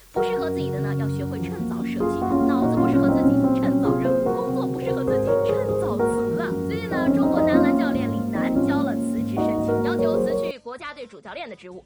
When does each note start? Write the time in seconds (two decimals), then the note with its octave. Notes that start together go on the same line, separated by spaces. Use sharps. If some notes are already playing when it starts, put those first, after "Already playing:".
0.16 F#3 F#4 A#4
0.37 F#2
0.57 C#3
0.77 C#3
0.99 F#2
1.19 F#2
1.39 F3
1.60 A#3
1.80 F#2
2.00 F#2 F4 G#4
2.21 A#3 F#4
2.31 C#4 F4
2.41 A#3
2.61 A#2 D#4 F#4
2.77 C#4 F4
2.82 F#3
2.93 C#4 F4
3.02 F#3
3.08 C4 D#4
3.23 A#2 C#4
3.43 A#2 C4
3.64 F#3 C#4
3.85 C3 F4 G#4
4.05 A#3 G#4 C5
4.25 F#3 F#4 A#4
4.46 C3 C4
4.67 C3
4.82 C5
4.86 C3 F#4 A#4
5.07 G#2 G#4 C5
5.27 G#2 A#4 C#5
5.48 G#2 G#4 C5
5.69 G#2 G#4 C5
5.90 A#3
5.99 F#4 A#4
6.10 G#2
6.30 F3
6.50 F#2
6.71 F3
6.91 G#3 C4 D#4
7.06 C#4
7.12 F3
7.22 C4 D#4
7.33 F#2 C4 D#4
7.52 A#3 C#4 F4
7.73 A#3
7.94 G#2
8.14 A#3
8.35 F3 C4 D#4
8.55 G#2 C#4 F4
8.76 A#3
8.96 A#3
9.17 G#2
9.37 A#3 D#4 F#4
9.57 G#2
9.68 F#4 A#4
9.78 A#3
9.98 F#3 A#4 C#5
10.14 F#3 G#4 C5
10.30 A#4 C#5